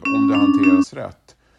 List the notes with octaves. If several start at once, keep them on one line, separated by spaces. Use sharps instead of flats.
C#4
D4
C#4